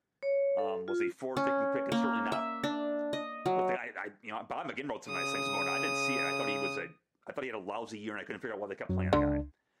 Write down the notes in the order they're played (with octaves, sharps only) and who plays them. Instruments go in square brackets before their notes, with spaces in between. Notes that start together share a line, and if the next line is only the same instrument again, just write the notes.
[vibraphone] C#5
A4
F4
[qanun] C#4
A#3
E5
D4
D#5
F#3
[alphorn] C#3 [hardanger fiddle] D#6
[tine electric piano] F#2 F#3
[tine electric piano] C#2 D4 [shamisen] D3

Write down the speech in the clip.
um, was a forward-thinking pick and certainly not. Look, the guy, I, you know, Bob McGinn wrote some nice things about it. I didn't see it. I thought he was a, I thought he had a lousy year, and I couldn't figure out why they kept playing the guy.